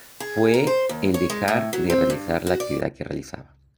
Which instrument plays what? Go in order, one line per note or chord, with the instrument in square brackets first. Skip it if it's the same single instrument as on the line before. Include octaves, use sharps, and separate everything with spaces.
[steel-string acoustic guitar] G#4
A#4
C5
D#2
C#5
G#3
A2
F#3
C4
G2
F#4
D5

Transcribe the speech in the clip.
fue el dejar de realizar la actividad que realizaba.